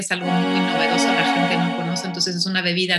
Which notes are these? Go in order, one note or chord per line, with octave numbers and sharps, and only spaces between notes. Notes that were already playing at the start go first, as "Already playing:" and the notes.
A#3 C#4 F#5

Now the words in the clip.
es algo muy novedoso, la gente no conoce, entonces es una bebida